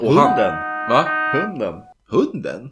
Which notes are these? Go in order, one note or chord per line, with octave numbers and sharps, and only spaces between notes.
D#4 F#5
D#4